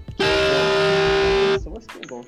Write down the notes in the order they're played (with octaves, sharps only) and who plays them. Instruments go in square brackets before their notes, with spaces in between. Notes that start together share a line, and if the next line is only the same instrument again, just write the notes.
[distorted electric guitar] G4 D#5